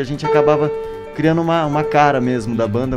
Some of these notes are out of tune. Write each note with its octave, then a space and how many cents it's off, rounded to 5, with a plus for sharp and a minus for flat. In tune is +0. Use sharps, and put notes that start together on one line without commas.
A4 +25
A4 +25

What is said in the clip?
a gente acabava criando uma, uma cara mesmo da banda